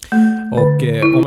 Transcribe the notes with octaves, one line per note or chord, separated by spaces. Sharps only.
A3
D3
E4